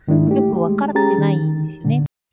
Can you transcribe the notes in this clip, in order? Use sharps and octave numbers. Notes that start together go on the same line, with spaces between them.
G#2 D#3 G#3 D4 E4
A3 G4
G#3
C#4 G4 G#4 A#5 A6
D#3
A#2 D3